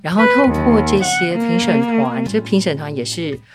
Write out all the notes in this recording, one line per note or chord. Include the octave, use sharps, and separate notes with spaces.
B4
D#2
F#5
A#3